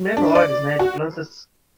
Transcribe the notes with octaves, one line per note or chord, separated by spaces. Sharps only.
D4
D5
F#4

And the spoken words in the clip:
menores, né, de plantas